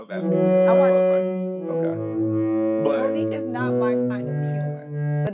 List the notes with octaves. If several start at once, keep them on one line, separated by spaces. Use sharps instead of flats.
F#3
E3
F#3
E3
A2
A2
B2
D3
D3